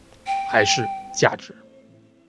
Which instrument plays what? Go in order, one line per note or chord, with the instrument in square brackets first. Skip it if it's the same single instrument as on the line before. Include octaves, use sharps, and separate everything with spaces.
[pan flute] G5